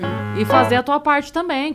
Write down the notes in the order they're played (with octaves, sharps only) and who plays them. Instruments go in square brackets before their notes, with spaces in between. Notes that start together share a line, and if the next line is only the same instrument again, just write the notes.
[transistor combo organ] G#2 [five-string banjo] C#4
[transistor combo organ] A2
G#2
[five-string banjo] E4 A4 C#5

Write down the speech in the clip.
E fazer a tua parte também.